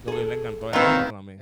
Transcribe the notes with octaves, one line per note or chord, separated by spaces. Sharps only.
G#4 A4
D#2 D#3 C4 F4 B4 E5